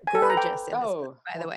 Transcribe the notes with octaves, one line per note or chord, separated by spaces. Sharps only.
G#5
A4
B4
A#5
G5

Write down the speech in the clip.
gorgeous oh book, by the way.